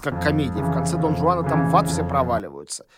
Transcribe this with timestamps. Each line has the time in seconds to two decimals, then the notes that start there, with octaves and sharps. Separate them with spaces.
0.12 F2
0.56 C#3 E3
1.00 F2
1.44 C#3 E3
1.88 F2